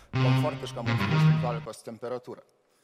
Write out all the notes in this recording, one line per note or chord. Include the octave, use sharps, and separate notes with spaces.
C3
A#2
G2
D#3